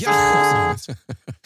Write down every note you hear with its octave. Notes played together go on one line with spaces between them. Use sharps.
D3 G#4